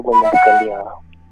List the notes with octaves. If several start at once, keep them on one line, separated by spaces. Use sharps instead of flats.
B5
E5
F#5